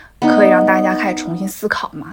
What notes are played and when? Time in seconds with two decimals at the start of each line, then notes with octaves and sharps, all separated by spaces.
0.22 B3 D#4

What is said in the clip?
可以让大家开始重新思考嘛？